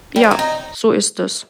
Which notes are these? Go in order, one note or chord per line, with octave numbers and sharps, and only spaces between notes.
G3
F3
F#3
D#4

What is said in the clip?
Ja, so ist es.